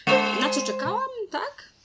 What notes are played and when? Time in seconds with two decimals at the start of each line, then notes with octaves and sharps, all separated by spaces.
0.07 G#3 C5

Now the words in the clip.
na co czekałam, tak?